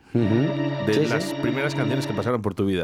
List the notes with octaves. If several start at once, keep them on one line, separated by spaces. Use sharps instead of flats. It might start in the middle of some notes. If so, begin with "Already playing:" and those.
C#3 D4 E4 D5 A#5 A#6